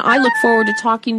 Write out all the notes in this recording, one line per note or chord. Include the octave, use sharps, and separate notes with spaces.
A5
G5
A#5
A5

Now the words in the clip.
I look forward to talking